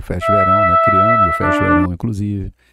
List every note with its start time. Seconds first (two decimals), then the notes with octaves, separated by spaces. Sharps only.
0.21 E5
1.41 D4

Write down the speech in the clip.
Fest Verão, né? Criamos o Fest Verão, inclusive